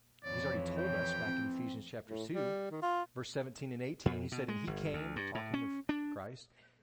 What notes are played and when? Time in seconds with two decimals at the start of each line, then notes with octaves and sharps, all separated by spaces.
0.24 F2 E3 C#5 D5
0.78 G5
1.24 C4
2.08 A2
2.32 G3
2.71 D#3
2.82 F4
4.06 F2
4.32 B2
4.48 G#3
4.67 G1
4.93 D2
5.16 G2
5.35 A2
5.54 C#4
5.89 D4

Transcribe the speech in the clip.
He's already told us back in Ephesians chapter 2, verse 17 and 18. He said, and he came, talking of Christ,